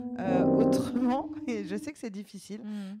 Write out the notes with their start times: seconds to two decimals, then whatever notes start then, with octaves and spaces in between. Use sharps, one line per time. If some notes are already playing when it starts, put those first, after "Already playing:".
Already playing: A#3 B3
0.25 F#2 D#3 G3 A#3 C4
0.34 B3
0.43 C#4
0.53 D4
1.01 D#4
1.20 D4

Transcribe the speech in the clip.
euh, autrement. Et je sais que c'est difficile, Mhm.